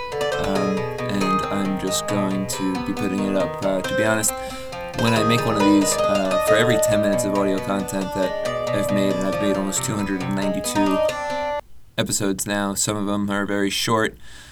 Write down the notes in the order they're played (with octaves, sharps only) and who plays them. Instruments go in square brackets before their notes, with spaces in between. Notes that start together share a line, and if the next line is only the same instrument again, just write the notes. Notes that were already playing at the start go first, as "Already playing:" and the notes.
Already playing: [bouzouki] B4
D3
D5
D3 C5
B4
B2 G#4
B2
B2
D#3 G#4
C4
D#3
G#3
B2
B2
C3 B4
B3
B3
D#3
D#3
D#3
C4 C5
C4
C4
C4
F3
F3 C5
B4
D#3 G#4
G3 G#4
D#3 B4
G#3 B4
D5
D#5
D4
F5
D4
D#5
D3 D#5
D4
G3
B2
B2
B3
D4
D4
G#3
B2 D5
B2
B2
D4
F3
F3
C3
B3
C3
G#3
B3
D#4
D4
C4 D4
C4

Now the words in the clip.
Um, and I'm just going to be putting it up. Uh, to be honest, when I make one of these, uh, for every 10 minutes of audio content that I've made, and I've made almost 292 episodes now, some of them are very short,